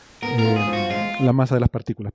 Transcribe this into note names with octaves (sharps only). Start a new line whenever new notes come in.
B3 A#4
A#4
F4
G#4
F3
F#4
G#3 F4